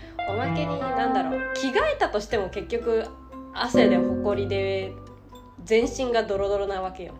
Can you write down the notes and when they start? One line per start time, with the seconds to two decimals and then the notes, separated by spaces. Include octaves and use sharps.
0.19 F5
0.44 E3
0.81 C4
1.32 C5
3.74 G#3 B3 F#4 C5 D5